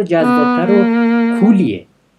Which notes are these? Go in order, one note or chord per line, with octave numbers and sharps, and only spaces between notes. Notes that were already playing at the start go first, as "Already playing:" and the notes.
B3
A#3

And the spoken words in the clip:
و جذابتر و کولیه.